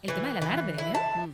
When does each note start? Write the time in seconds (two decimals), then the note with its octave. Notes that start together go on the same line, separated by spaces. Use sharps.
0.08 E3
0.42 E3
0.78 E4
0.95 A5